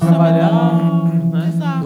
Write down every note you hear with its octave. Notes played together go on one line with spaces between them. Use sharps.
E3 F3 C#4